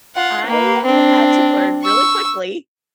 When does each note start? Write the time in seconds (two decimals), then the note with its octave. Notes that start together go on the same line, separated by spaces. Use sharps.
0.15 F4 F#5
0.46 A#3 B4
0.85 C4 D4
1.83 C#6 E6